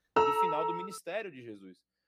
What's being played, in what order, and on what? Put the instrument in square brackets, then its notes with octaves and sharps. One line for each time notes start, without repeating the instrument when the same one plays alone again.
[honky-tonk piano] A4 A#5 E6